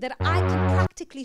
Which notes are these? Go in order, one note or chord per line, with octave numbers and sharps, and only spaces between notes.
F#2